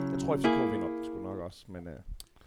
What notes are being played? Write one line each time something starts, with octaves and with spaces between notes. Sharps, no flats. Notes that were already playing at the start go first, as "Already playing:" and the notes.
Already playing: C#3 F#3 C#4 E4
A#3 E4 G#4